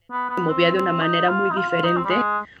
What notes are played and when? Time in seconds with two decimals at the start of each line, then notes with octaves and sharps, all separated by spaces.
0.11 B3
0.29 B3
0.48 C4
0.75 C4
1.02 D#4
1.29 F4
1.51 D#4
1.57 F4
1.69 F4
1.83 D#4
1.97 C4
2.04 G3
2.10 G#3